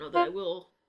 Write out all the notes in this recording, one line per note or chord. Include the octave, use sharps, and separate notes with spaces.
F4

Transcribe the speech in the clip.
know that I will